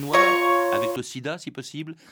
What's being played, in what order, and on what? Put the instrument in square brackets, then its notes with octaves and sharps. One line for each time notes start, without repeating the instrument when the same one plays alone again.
[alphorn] F4 [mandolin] C#5 A#5 C#6